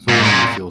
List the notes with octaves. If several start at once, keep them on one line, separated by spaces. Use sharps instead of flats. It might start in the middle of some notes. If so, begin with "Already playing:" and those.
G#2
A#2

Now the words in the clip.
そうなんですよ。